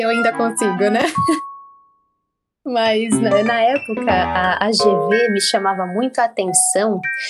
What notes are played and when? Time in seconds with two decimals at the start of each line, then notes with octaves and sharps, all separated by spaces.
0.03 F5
0.32 D#3 C#4 E4
0.58 B3 G5 B5
0.76 B3
1.15 C#6
2.86 F#7
3.12 C3
3.31 D5
3.46 D7
3.76 E7
3.97 B3
4.09 E2
4.44 G6
4.79 G#4 A#4 C#5 F5 C6
5.11 G6 G#6 A#6 C#7
6.48 F#5
7.03 G6 A#6 D7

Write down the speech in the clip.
eu ainda consigo, né? Mas né, na época a, a GV me chamava muito a atenção